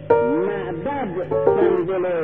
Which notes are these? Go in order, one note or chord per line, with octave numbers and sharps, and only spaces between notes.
A#4 D5
A4 C#5
G4 A#4
F4 A4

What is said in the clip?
معبد سمبل